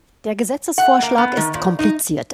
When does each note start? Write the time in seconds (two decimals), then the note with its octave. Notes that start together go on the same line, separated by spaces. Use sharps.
0.78 F#5
1.02 A#3
1.18 B3
1.37 D#3
1.54 A#2
1.79 D#4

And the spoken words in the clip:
Der Gesetzesvorschlag ist kompliziert.